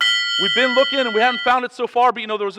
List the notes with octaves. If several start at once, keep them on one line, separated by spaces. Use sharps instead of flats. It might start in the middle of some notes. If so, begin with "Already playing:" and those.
F6 B6 G7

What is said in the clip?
We've been looking and we haven't found it so far, but you know, there was